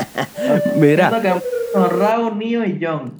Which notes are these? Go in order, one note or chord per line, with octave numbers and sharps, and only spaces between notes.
D5
C5
B4
A#4
A#4